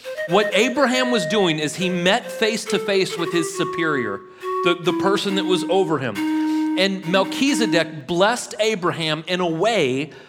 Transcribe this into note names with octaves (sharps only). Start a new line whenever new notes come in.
C5
D#5
C5
D#5
C5
D#5
C5
D#5
C5
C5
A4
A4
G4
F#4
G4
F#4
F#4
E4
D#4
D#4
D#4
C4
D#4
D#4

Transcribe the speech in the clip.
What Abraham was doing is he met face to face with his superior, the, the person that was over him. And Melchizedek blessed Abraham in a way